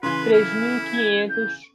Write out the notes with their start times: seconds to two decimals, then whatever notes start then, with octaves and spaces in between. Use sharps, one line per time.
0.03 C#3 E3 B4 C6
0.33 E4 F6
0.95 G#6
1.29 G6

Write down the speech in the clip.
3.500.